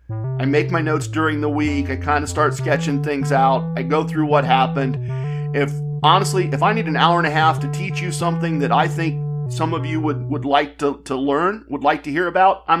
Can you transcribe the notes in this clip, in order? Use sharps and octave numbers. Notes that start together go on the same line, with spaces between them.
A2
C3
A2
F2
F2
B2
C3
C3
E3
D3
D3
E3
D3
D3
E3
D3
B2
C3
D3
D3
E3
D3
C3
D3
D3
E3
D3
B2
B2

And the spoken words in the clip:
I make my notes during the week. I kind of start sketching things out. I go through what happened. If honestly, if I need an hour and a half to teach you something that I think some of you would, would like to, to learn, would like to hear about, I'm